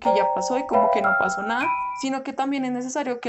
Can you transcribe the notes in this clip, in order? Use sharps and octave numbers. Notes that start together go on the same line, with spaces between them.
C5 D5 G5 A#5
B4 C#5 E5 F5 G5 B5
G5 E6 F6
B5 D7 D#7